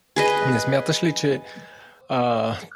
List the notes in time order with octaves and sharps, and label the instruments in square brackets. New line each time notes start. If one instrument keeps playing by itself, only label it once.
[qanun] G#4 B4 D#5